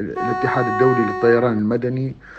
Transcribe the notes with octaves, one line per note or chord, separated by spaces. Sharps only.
F#4